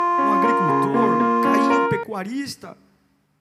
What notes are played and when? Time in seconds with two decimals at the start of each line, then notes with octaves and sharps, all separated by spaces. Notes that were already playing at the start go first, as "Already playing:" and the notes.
Already playing: F4
0.18 C#4
0.44 A#4
0.68 C#3
0.94 A#3 F4
1.20 A#3
1.44 C#4
1.70 A#4